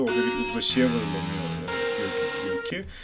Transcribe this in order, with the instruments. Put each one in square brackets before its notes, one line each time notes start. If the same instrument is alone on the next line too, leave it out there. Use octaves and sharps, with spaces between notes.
[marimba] F#4 F#6 [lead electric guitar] F5 A#5
[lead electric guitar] E2
[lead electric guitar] C#4 C5 [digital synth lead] A#4